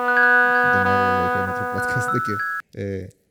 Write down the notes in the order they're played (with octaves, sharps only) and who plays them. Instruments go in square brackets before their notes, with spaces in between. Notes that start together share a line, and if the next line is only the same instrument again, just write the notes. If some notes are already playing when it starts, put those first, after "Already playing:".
Already playing: [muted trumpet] B3
[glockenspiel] F#6
G#6
F#6
G#6
[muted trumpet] B3
B3
[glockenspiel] F#6
E6
G#6